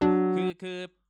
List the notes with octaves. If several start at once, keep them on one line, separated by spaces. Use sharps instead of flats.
F#3 D4